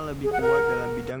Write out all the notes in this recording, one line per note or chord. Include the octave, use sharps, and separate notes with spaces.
G#4
F#5
A#4